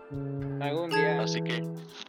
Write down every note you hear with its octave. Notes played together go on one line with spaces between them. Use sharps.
C#3
E3 G#4 A5 G#6